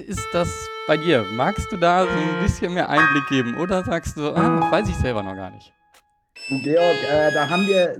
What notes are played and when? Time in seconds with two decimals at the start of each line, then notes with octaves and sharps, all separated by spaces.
0.18 A4
2.00 F3 A#4
2.97 C#6 D#6 G6 G#6 A#6 D#7
4.36 E3 D#6
4.62 G#5
6.37 E7
6.78 G#4
7.20 G#6
7.52 D#6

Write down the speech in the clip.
ist das bei dir? Magst du da so ein bisschen mehr Einblick geben oder sagst du, ah, weiß ich selber noch gar nicht? Du, Georg, äh, da haben wir